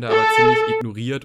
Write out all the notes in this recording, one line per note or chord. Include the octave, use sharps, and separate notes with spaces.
A4